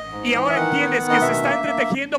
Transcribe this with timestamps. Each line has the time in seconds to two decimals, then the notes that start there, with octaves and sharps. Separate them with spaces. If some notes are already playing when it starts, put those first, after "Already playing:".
Already playing: D#5
0.12 G#2
0.34 E3
0.49 E5
0.56 D#3 F#5
0.78 B3
0.99 D#3
1.10 D#5
1.21 B2 E5
1.43 A#3
1.65 A#3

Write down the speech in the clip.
Y ahora entiendes que se está entretejiendo